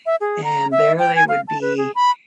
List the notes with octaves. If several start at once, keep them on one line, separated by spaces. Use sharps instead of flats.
E5
G#4
A#5
E5
G5
G#5
F5
A5
B4
G#4
B5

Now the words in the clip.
And there they would be